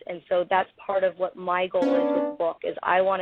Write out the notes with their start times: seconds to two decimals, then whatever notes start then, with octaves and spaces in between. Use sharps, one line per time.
1.82 B3 C#4 D4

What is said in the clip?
And so that's part of what my goal is with the book is i want